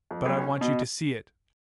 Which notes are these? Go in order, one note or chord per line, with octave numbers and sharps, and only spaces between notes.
F2
B1
C#4
B2